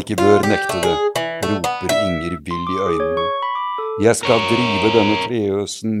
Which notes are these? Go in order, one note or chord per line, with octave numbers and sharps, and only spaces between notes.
F4
G4
A3
G#4
E3
A3
B3
E5
C6
D6
G#4
C#5
C#6
B5
D6
A4
A#4 C#5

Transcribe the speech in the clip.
ikke vør nekte det, roper Inger vill i øynene. Jeg skal drive denne treøsen